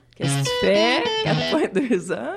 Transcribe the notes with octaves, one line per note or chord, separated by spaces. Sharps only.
C#3
B4
E4
A4
D3 D#3
B3 E5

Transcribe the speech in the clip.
Qu'est-ce que tu fais? 4,2 ans?